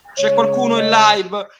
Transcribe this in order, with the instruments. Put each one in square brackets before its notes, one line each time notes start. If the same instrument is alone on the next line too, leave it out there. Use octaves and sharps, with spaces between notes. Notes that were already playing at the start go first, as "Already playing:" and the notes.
[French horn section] C#3 G#3 C#5
D#5